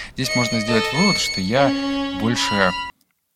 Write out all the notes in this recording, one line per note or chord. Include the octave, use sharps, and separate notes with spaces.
D#5 C#7
A4 D#5
C#7
C#4
B5 F6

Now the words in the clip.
Здесь можно сделать вывод, что я больше